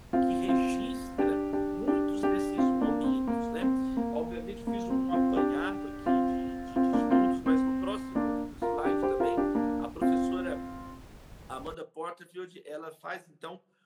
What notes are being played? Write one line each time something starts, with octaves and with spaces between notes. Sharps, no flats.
C4 F4
C4 F4
D4 G4
D4 G4
D4 G4
D4 G4
C4 F4
A#3 D4
C4
A#3
C4
A#3
A#3
C4
C4 F4
D4 G4
C4 F4
C4 F4
A#3 D4
C4 F4
C4
A#3 D4
F4 A#4
D4 G4
G4 C5
F4 A#4
D4 G4
A#3 D4
C4 F4